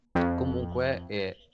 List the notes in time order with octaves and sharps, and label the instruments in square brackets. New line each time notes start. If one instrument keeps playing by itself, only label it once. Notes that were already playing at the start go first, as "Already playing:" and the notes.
[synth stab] F2